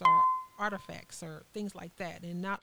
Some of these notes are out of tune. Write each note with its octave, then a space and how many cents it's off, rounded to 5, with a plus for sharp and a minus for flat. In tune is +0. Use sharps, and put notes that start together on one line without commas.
C6 -30